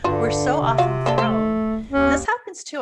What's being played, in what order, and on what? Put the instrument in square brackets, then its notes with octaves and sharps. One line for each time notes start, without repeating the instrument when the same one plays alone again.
[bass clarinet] G2 [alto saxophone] D3 [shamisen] F4 F#4
[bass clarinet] C3
[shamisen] F4 F#4 F5
A#3 D4 A4
[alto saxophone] A3 [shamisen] A4 C5
[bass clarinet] D#2 [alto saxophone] C#4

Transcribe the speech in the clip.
we're so often thrown and this happens too.